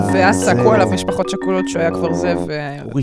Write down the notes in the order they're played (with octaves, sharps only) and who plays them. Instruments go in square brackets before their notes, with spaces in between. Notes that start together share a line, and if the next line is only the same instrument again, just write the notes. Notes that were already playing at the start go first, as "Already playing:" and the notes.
Already playing: [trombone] F#2
[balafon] C#4
C#4
B4
F#4
C#4
C#4
B4
F#4
C#4
C#4
[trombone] F#2 [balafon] B4
[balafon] F#4
[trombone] F2 [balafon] C#4
[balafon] C#4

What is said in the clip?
ואז צעקו עליו משפחות שכולות שהוא היה כבר זה.